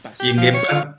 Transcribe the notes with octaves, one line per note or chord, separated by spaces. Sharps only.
G4
F3
C#5
F4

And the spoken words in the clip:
Pass. Y en Game Pass,